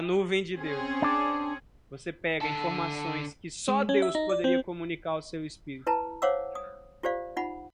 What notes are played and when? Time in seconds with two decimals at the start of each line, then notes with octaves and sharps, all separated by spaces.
0.58 C4 C#4 G#4
1.02 D4 D5
2.41 D3 A4
3.68 G#3
3.89 C#4
4.02 E5
4.15 D#4
4.29 D5
4.44 C4
5.87 E4 B4 A5 A#5
6.22 C5 C#5 F5 F#5 D6 E6
6.55 D#6
7.03 F4 G4 C5 D5 F5
7.37 D#4 F4 F#5 B5